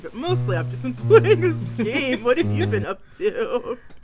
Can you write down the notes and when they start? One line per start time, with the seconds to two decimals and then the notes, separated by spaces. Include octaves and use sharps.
0.28 B2
0.99 A#2
2.42 G#2